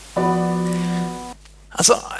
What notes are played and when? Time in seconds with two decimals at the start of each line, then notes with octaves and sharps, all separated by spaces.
0.16 F3 B3 F#4 D5 B5